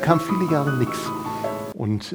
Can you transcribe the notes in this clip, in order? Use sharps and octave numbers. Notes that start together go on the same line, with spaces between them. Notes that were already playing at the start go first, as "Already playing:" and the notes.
E3 C#6 E6
A2 B5 D#6
A2 C#6 E6
G#3 D#6 F#6
E3 C#6 E6
A2 B5 D#6
A2 A5 C#6
G#3 C#5 E5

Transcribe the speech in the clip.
kam viele Jahre nichts. Und